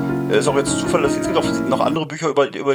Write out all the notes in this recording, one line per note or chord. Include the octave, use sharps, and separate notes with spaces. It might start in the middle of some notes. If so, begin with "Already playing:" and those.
Already playing: C#3 F#3 A#3 C#4 E4
F4
E4
A2 F3 A3 C#4 D#4
F4
D#4
E4
A2 F3 A#3 C#4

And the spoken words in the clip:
Äh, Ist auch jetzt Zufall, dass ich, es gibt auch noch andere Bücher über, über,